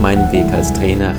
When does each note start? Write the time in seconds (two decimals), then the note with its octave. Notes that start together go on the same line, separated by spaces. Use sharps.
0.16 E3 F#5
0.35 G#3
0.54 F#2 G#5
0.74 F#2